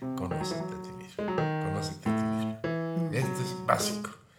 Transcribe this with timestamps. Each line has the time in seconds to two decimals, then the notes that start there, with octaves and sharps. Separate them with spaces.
0.02 C3
0.31 D#3
0.41 F#3
0.51 E3
0.60 F#3
1.19 G#3
1.28 F#3
1.38 D#3
2.06 A2
2.64 E3
3.22 F#3
3.80 G#3
3.90 G#3